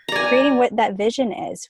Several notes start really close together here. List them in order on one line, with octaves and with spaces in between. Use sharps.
A#5 D5 G#5